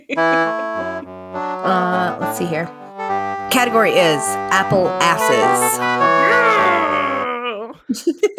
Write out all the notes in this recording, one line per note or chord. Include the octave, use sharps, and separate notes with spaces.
E3 E4
A3
F#2
F#2
F#3 D4
A3 B3
A2 C#4
B3
A2 D4
B3
D3
G3
A4
G2 G4
G2
E3
A3
G2
G2
F#3
A3
B4
A4
B2 G4
A4
B2
B4
E3 C#5
A3
G2
G2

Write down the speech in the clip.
Uh, let's see here. Category is apple asses. yeah.